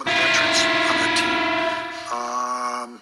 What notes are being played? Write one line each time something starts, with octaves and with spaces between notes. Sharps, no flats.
E4 F4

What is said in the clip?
of the veterans on our team. Um,